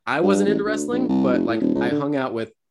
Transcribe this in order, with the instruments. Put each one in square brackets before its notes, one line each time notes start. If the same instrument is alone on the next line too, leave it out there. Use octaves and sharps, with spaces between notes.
[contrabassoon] G2
A1
D2
A#1
C2
F1
A2
D#1
C#2
D3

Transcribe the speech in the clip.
I wasn't into wrestling, but like I hung out with